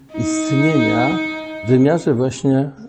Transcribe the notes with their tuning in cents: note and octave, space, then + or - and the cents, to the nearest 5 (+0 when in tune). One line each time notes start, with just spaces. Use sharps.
D#4 +15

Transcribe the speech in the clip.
istnienia w wymiarze właśnie